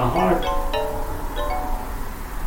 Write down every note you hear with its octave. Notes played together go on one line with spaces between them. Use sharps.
F#5 G#5 B5 A6
B4 C#5 F#5 A5 C6
A4 D5 D#5 G#5 A#5
B4 D5 C6
F#5